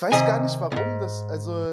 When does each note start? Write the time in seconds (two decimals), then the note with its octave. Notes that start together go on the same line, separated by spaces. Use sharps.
0.12 C3 D#3 D#5 G#5
0.72 C2 G#2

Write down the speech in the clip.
weiß gar nicht, warum das, also,